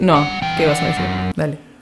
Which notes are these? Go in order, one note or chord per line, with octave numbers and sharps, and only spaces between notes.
G3 F#5
E3 G5
E5
D4 F#5
F#2